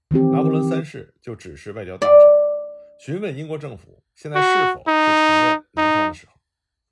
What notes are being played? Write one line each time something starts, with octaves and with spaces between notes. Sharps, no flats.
D#3 E3 C4 G4
D5
F#4
D#4
D#4